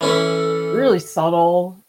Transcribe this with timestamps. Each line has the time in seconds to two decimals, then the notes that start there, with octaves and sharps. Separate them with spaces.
0.01 E3 C#4 E4 A4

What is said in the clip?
really subtle.